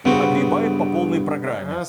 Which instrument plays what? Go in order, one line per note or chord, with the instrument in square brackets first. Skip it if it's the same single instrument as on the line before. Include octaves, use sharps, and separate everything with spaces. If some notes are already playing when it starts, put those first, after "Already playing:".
[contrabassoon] G2 [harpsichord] C#3 C4 F#4 [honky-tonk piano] B3